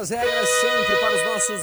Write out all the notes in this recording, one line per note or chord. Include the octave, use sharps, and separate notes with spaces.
B4 D#5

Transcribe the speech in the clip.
das regras, sempre para os nossos